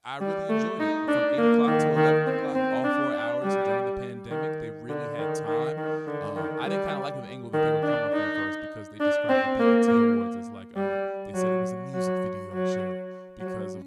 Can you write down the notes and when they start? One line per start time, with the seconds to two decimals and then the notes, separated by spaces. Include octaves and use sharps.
0.21 G3
0.49 A3
0.79 D#4
1.08 D4
1.38 A#3
1.67 D#3
1.96 D#3
2.26 C4
2.55 C4
2.84 D4
3.13 D4
3.43 G3
4.30 D#3
4.89 D3
5.19 D#3
5.48 D#3
5.78 D#3
6.07 D3
6.36 D#3
6.65 G3
7.53 D#3
7.83 D4
8.12 D#4
9.00 D4
9.29 C4
9.59 A#3
9.88 A#3
10.76 G3
11.34 F#3
11.94 F#3
12.52 F#3
13.40 F#3